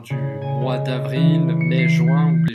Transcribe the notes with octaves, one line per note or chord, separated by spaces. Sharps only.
C#3
G#5
G#3
E3
C#7
C7
G6